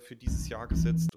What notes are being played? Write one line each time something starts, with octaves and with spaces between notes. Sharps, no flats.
D#3
E3